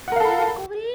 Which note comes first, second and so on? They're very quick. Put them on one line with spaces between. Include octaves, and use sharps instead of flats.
F#5 A#4 F5 A4 B5